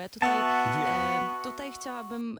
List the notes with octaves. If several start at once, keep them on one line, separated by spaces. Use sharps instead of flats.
B3 F#4 E5 A5